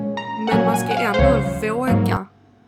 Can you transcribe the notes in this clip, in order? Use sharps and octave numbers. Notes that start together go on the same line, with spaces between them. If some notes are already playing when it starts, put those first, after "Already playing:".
Already playing: A#2 G#3 C#4
A#5
F#5
A#2 F#3 A#3 C#4 G#5
G#5
F#5
F5
C5
C#2 C#3 F3 C#5
G#2 F#3 A#3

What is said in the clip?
Men man ska ändå våga